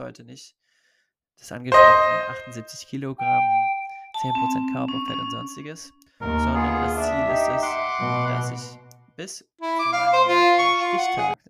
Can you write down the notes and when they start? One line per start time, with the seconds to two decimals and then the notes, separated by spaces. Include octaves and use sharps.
1.72 C5 D#5
3.19 G5
4.14 A5
4.35 C4
4.88 C#4
5.08 C#4
6.21 D#2 A#4
6.54 B3 F4 G#4
6.96 D4 E5
7.28 D#4 G4
7.62 F#5 C6 D6
7.99 B2
9.61 E4
9.79 D6
9.92 F5
10.13 C5
10.28 F4
10.59 C#6
10.80 F4
10.98 F#5
11.17 G#4